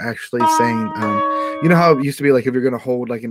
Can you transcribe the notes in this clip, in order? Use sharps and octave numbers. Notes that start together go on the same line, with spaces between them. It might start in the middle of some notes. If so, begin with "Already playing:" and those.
D#4
C#5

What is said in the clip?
actually saying, um, you know how it used to be like if you're going to hold like an